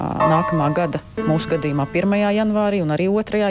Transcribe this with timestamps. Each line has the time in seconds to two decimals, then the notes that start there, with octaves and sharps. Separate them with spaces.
0.20 D#5 A5 C6 C#6
1.17 A3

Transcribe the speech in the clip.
nākamā gada mūsu gadījumā 1. janvārī un arī 2.